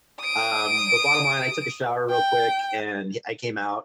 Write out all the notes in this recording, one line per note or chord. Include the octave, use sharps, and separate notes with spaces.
D#6 D7
G5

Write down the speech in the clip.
Um, but bottom line, I took a shower real quick and I came out.